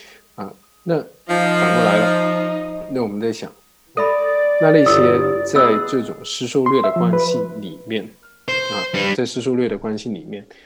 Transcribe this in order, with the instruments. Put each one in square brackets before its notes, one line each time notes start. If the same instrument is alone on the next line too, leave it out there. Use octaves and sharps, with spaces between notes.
[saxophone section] F3 [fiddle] D#4
[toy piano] A4 E5 B5 [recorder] D5
[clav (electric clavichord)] G1 [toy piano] E4 D#6 E6
[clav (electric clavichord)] B3 F#4 [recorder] G#4 [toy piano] D#5 E6
[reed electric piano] C6
E5
F3
B4
[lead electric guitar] C5
G3 B4